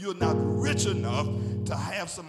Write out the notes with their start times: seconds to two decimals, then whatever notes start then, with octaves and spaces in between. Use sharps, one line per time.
0.21 G2 A#2 D#3 A#3 F4 G#4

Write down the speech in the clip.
you're not rich enough to have some